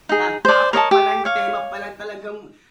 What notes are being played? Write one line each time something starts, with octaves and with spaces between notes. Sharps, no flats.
D#4 G#4
C5 D5
A#4 C#5 D#5 A5
G4
C#5 F5